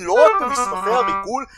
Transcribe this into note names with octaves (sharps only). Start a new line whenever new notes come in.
B4
A4
G4
B3
C#4
B3
G3
F#3
G3
F#3
G3